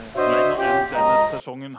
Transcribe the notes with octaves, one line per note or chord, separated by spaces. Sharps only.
D4 F#4 C5 C#5 D#5 E5
C#4 F4 G4
C#2 D#5 A#5